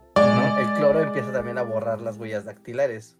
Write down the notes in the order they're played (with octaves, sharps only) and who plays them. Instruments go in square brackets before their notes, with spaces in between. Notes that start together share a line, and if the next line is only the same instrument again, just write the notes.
[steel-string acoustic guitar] G#3 [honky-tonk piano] D5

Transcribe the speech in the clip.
¿no? El cloro empieza también a borrar las huellas dactilares.